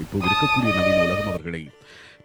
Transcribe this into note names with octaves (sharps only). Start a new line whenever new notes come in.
A5 D#6
D5 D#5 D#6